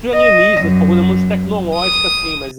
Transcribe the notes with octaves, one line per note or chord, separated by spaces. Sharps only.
D#5
F#2
D#6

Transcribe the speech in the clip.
de alienígenas, com coisa muito tecnológica, assim, mas